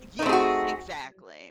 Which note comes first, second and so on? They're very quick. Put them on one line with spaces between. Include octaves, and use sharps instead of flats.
D#4 A3 C4 G#4 F#4